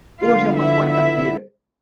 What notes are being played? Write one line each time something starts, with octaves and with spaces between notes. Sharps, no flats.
D3 F3 B3 F4 F5
E4 E5
E4 E5